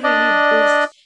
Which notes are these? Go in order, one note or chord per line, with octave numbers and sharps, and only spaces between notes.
D4 D5 D#5